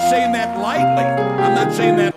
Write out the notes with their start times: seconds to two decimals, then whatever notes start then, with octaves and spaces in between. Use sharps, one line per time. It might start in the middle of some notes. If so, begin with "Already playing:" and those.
Already playing: F2 F5
0.14 F2
0.35 A#3
0.55 A#3
0.76 C3 F5
0.96 A#3 C#5
1.17 G3 G#4
1.38 A#2 G4
1.58 D#3 G#4
1.79 D#3 F4
1.94 F4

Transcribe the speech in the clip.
saying that lightly. I'm not saying that